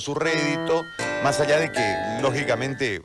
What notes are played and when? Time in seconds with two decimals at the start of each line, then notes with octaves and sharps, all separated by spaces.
0.25 E3 F6 A#6
0.99 G1 F3 G3 D4 G6 B6
1.76 E5 G#5 G#6 A6
2.19 D3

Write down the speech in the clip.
su rédito, más allá de que, lógicamente,